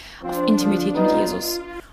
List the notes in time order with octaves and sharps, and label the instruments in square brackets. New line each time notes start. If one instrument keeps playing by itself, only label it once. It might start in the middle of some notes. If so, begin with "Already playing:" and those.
[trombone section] F3 C4 F4 C5 [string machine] D4
[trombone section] F2 D3 F3
[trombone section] G3 B3 D#4 B4 [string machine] F4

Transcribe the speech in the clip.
auf Intimität mit Jesus?